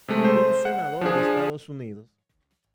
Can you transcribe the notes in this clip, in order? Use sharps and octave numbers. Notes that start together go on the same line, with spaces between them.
C3 G#3 A3
C5
F#5
F3 D4 G#4